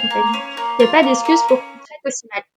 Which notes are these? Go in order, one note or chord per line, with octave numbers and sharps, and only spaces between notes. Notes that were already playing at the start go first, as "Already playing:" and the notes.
Already playing: F5 G#5
A#3
C#4
A#3
F4
A#3
A#3
C#4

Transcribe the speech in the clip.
En fait. Il n'y a pas d'excuse pour qu'on traite aussi mal.